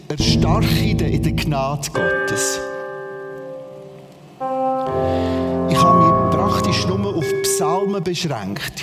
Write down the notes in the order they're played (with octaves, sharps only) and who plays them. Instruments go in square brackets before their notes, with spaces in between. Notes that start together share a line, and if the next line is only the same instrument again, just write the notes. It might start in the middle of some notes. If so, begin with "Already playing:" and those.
[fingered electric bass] A1 D#2 A2
[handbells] C#4 G4 C5 D5
[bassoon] C4
[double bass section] F2 [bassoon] C3
[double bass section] A#1 F#2 G#3 [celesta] C#6
[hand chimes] G4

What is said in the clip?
erstarke ich denn in der Gnade Gottes? Ich habe mich praktisch nur auf Psalmen beschränkt.